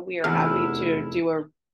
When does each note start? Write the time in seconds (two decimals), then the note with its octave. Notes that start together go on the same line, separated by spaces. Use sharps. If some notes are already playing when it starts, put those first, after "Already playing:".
0.24 F1 E2 E4 G#4 E6 F6